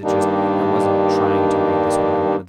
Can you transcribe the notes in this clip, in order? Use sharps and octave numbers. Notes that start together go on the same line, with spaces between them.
G2 D#3 G3 A#3 D4 D#4